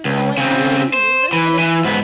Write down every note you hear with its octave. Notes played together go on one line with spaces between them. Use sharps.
C#2
C#3 C4
C5
E3
E3
G#2 B3